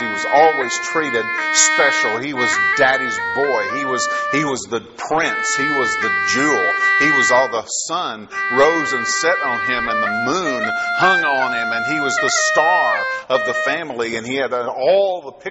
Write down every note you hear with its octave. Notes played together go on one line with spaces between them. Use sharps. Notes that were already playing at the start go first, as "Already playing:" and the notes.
Already playing: D#4
F4
D#4
D#4
G4
A4
A4
A#4
C5
D5
A4
G4
G4
G4
D5
F5
D#5
D#5
F5
F5
G5
G5
F5
D#5
F5
D#5
C5
D#5
D#5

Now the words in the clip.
He was always treated special. He was daddy's boy. He was, he was the prince. He was the jewel. He was all the sun rose and set on him and the moon hung on him and he was the star of the family and he had uh, all the